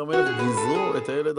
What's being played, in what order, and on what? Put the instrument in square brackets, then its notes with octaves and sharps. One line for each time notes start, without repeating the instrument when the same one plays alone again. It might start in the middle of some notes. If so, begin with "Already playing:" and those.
[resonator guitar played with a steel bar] F#4
G#4
B4
A4
G#4